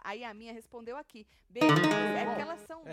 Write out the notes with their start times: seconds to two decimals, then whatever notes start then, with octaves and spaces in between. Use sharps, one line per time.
1.61 D#4
1.69 D3
1.76 F3
1.84 D#4
1.91 G#3